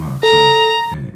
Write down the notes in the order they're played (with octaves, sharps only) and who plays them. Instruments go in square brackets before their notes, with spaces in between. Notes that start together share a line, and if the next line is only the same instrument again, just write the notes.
[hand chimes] A4 [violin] A#5